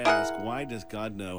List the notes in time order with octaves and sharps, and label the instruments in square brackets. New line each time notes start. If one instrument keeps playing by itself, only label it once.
[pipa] E4 G#4 A#4 F#5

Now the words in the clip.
ask, why does God know